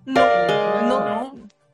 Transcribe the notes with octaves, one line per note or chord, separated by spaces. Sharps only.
A#4 D5 F5
G#3